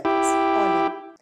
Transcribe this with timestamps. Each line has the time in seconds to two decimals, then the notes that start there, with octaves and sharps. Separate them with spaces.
0.05 E4 G4